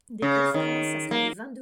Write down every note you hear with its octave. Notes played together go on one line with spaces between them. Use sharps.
C#3
D#3
A#3